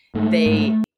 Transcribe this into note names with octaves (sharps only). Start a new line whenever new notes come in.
G#2 A3
G#2